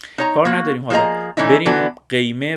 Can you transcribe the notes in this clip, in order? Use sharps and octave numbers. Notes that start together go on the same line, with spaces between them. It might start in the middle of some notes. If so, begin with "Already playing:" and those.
D#4 C#5 A#5
A#3 F4 F#4
F3 A#3 F#4 G#4 D#5 A#5
D3 E3 A3 C#4 D#4 E4
D3 E3 B3 D4 F#4 A4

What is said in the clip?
کار نداریم حالا بریم قیمه